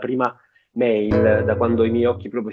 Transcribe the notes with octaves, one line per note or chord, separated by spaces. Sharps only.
F#2 A2 B4 D#5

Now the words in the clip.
prima mail da quando i miei occhi proprio